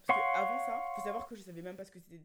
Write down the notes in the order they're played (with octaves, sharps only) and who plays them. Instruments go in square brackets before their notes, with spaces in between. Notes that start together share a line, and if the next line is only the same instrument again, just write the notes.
[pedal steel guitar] C#5 F5 F#5 C6 C#6